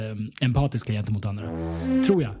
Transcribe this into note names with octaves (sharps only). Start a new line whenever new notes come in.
E2
C4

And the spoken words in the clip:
empatiska gentemot andra. Tror jag.